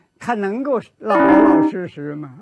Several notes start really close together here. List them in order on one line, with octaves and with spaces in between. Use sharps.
D5 E4 C#4 G4 D#4